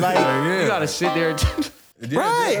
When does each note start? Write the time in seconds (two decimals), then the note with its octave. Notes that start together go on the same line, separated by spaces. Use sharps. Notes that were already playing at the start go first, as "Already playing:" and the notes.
0.15 D4 D#4 A4 B4 G5
1.04 D#3 C4 G4